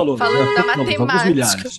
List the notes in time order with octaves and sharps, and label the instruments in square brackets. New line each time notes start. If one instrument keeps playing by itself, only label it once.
[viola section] G#4 B5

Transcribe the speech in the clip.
alunos, Falando né? da matemática.